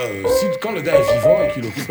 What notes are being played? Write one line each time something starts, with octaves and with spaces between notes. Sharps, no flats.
B4
C5
C#5
D5
D#5
D5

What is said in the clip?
euh, si, quand le gars est vivant et qu'il occupe